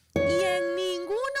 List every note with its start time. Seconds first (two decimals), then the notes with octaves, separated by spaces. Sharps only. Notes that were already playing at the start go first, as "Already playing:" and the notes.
0.16 C#5